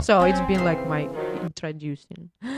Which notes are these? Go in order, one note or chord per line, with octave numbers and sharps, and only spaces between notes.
G1 F3 C4 C#4 G#5 G6
C#3 E3 C7
D#3 F3 F#3